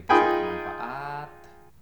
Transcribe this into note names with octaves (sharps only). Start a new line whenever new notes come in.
D#4 F4 G#4 G5 G#5 B5